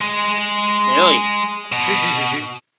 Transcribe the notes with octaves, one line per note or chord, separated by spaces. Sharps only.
G#3
B2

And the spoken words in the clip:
Le doy. Sí, sí, sí, sí.